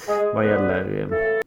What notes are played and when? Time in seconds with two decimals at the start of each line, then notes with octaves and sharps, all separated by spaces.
0.08 G#3 G#4
0.42 D2 D3 B3 B4
1.11 F#2 C#3 E3 A3 A4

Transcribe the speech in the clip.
vad gäller